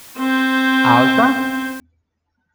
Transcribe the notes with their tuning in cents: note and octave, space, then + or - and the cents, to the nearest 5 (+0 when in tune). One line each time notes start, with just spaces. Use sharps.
C4 +10 C5 +0